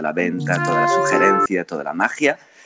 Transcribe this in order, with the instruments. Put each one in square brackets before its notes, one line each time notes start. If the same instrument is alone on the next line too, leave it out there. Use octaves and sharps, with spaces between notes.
[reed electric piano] A#3
D3
[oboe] F4
[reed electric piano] G4 C#5
[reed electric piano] D4 F4 G4 [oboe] A4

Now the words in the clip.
la venta, toda la sugerencia, toda la magia.